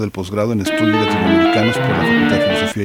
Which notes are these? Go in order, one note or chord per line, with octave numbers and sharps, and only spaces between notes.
D#4
A4
G#2
E4
F5
B4
C3
E2
A#3
D3
D5
A3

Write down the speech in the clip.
del posgrado en estudios latinoamericanos por la Facultad de Filosofía